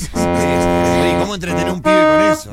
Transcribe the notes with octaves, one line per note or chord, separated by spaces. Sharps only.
F2
F2
D#4